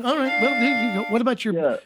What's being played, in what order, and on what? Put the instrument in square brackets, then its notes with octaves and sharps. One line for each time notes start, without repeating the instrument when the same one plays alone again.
[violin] D4 F5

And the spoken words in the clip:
All right. Well, there you go. What about your Yeah.